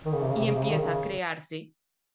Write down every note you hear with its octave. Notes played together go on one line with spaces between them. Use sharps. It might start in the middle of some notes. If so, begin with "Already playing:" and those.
D#3
C#3
C3
C#3
C3
C#3
C3
C#3
D#3
C#3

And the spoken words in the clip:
y empieza a crearse